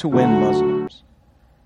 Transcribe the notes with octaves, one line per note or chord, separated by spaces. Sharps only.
D2 D3 F#3 A3 F#4